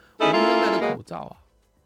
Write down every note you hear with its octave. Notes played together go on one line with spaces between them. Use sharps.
A3 C#4 D#4 E4 G#4 A4
A#3 C#4 E4 F4 A4
B2 F#3 G#3 A#3